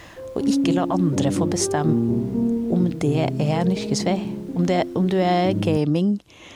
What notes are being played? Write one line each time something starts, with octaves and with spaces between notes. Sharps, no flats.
C5
C#4
F3
C#4
G2
F3
G4
A#2
C2
A#3
A#3
E3
C3
G#3
A#4
G#3
F3
F3
C4
F4
G3
E4
G#2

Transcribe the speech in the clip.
Og ikke la andre få bestemme om det er en yrkesvei. Om, det, om du er gaming